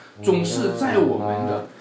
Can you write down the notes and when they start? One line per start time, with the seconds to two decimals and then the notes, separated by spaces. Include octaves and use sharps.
0.17 G#2
0.50 A#2
0.83 G#2
1.17 G#2